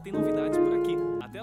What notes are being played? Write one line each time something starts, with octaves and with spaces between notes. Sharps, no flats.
D3 G#3 D#4
F4